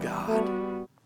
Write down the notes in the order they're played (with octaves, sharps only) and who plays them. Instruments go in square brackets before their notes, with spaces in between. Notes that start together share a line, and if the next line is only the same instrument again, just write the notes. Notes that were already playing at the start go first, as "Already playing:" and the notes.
Already playing: [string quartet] E3 G3 B3
[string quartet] G3 B3 F#4 [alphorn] A3